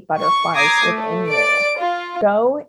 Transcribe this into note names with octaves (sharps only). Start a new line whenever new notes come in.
C#6
A#5 D6 D#6 G#6 A#6 C7
A3
D5 D7
F4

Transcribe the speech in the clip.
butterflies within you. Go